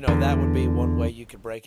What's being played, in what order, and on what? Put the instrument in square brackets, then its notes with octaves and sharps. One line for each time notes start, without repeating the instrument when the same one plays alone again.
[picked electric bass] E2 D3